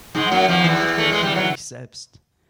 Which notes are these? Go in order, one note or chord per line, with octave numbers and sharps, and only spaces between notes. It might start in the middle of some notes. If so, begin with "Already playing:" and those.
G#2 G#3
F#2 F#3
F2 F3
E2 E3
A3
G#3
G3
F#3